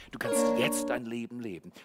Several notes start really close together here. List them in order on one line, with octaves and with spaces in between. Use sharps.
C#5 A#4 D4 A#3